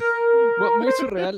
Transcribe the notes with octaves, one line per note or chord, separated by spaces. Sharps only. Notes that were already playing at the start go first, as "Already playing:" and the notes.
Already playing: A#4
C5